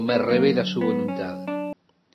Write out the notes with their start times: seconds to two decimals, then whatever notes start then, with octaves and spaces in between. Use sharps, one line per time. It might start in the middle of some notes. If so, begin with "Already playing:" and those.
Already playing: D2
0.09 B3
0.28 F#2 D3 F#3 A#3
0.81 B3
1.08 C#4
1.48 D4